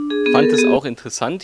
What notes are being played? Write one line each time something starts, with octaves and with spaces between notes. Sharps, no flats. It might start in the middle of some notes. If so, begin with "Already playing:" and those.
Already playing: D4
G#4
B3 G#4
A#4
A4
G#4
B3 G4